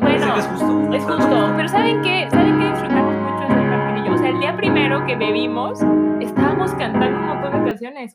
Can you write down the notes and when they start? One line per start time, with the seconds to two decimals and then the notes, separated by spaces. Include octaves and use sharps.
0.01 C#2 C#3 A#3 C#4
0.60 G#2 G#3 D#4
1.17 C#2 C#3 G#3 D#4
1.75 C#3 A#3 D#4
2.32 C#2 C#3 F#3 D#4
2.90 G#2 F#3 C#4
3.48 C#2 C#3 G#3 C#4
4.06 A#2 F#3 D#4
4.63 C#2 C#3 F#3 D#4
5.21 G#2 G#3 D#4
5.79 F#2 D#3 G#3 D#4
6.36 D#2 C#3 F#3 C#4
6.94 C#2 C#3 F#3 C#4
7.52 A#2 G#3 D#4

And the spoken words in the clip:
Me bueno, que es justo, un es justo, pero ¿saben qué? ¿Saben qué disfrutamos mucho hacer Martín y yo? O sea, el día primero que bebimos, estábamos cantando un montón de canciones.